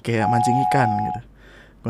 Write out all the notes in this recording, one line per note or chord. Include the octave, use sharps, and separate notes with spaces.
F#5 G#5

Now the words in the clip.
kayak mancing ikan gitu. Gue